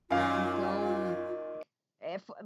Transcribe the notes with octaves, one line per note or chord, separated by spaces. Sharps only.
F#2 A#2 D#3 F4 F5